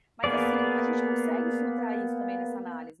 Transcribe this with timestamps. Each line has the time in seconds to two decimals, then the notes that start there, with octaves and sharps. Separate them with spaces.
0.24 A#3 B3 G#4 D5